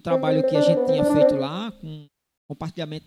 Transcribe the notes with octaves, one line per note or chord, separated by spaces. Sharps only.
C4
C4
C4
D4
C4
B3
C4
D4
D4
C4